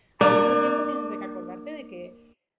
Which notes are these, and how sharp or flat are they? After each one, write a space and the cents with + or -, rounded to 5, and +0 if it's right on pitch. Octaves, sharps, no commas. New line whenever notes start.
A#3 +5 D4 +35 D5 +0